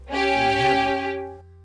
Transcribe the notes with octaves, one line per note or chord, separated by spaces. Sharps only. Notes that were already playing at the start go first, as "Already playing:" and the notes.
C#4 G4